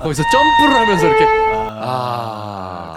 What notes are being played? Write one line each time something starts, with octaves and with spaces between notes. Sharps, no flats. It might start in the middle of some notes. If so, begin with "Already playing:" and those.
A#5
A4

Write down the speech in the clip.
거기서 점프를 하면서 이렇게 아,